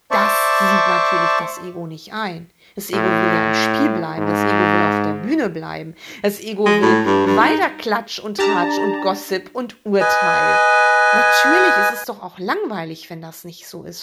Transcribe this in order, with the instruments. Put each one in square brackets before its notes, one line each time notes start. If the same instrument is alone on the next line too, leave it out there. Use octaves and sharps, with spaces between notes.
[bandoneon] C5 D5 E5 A5 C#6
[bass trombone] A2
G#2
[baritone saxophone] G#3
A2
G2
G2
D#4
[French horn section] D4 [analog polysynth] G4 A5 A#5
[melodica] B4 D#5 G#5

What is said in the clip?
Das sieht natürlich das Ego nicht ein. Das Ego will ja im Spiel bleiben. Das Ego will auf der Bühne bleiben. Das Ego will weiter Klatsch und Tratsch und Gossip und Urteil. Natürlich ist es doch auch langweilig, wenn das nicht so ist.